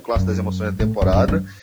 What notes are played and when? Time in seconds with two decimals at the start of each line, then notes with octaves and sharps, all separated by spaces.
0.16 F#2
0.80 A2
1.02 F#2
1.13 F#2
1.28 F#2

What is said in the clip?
clássico das emoções da temporada.